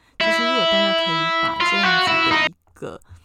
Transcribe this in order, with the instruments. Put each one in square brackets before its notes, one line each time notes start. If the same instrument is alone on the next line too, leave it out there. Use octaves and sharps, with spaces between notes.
[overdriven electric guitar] E4
F4
F#4
E4
D#4